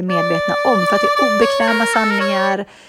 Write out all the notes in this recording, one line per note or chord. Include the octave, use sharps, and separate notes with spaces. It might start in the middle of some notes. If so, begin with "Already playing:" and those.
D5
D5
C#5
C#5
A#4
A4
A#4
C#5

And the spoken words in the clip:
är medvetna om. För att det är obekväma sanningar,